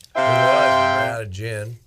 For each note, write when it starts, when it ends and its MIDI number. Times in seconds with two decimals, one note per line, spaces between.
0.17 1.10 48
0.17 1.10 72
0.17 1.10 76
0.17 1.10 77
0.17 1.10 79
0.17 1.10 84